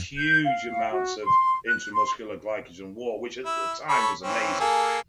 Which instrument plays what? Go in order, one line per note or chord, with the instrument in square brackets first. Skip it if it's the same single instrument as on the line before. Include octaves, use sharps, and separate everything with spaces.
[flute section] G6
F5
F#4
C6
F#6
C6
[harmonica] E4 E6
A4 C#5 B5
E3 C4 C#4
A#3 G#4 A4